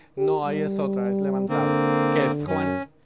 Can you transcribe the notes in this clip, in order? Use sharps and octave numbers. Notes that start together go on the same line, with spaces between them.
G4
G3
D3 A#3 C4
F#2 C#4